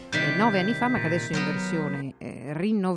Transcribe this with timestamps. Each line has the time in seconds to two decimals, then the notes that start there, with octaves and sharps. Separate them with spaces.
0.12 C3 D#3 G3 G6 B6
0.96 A#2
1.33 F#3 B3 A#4 C5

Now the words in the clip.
eh, nove anni fa ma che adesso in versione eh,